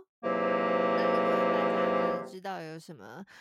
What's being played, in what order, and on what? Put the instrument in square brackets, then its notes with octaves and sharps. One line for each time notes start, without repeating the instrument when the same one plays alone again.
[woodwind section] G#2 C3 E3 F#3 A#3